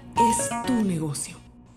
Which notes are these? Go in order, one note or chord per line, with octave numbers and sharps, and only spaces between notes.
A#5
C#5
A#3
F#3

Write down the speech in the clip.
es tu negocio.